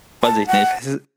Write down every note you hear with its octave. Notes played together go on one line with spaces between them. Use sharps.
A5
F#5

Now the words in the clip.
Weiß ich nicht. Es,